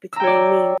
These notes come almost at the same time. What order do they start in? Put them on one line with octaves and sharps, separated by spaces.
E6 A#5 G5 C#5 D5